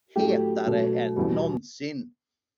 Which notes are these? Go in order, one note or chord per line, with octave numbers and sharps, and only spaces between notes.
A2 F#3 A3 G4
B2 F#3 A3
E2 B2 G3